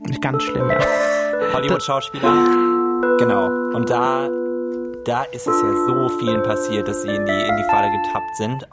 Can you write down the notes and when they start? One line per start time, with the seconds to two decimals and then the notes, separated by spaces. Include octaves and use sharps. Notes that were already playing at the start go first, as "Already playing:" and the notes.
Already playing: A3 D4
0.34 A4
0.47 B4
0.60 C5
0.70 E5
0.81 D5
0.92 E5
1.00 D5
1.33 B4
1.42 A4
2.23 B3 F4 A4
3.03 B4
5.46 D4 F4 A4
6.27 C5
7.08 D5
7.29 E5
7.49 F5
7.69 A5